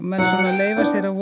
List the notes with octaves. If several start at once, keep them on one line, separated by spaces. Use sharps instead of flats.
F#3 F#5
G5
B3 D4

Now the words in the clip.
menn svona leifa sér að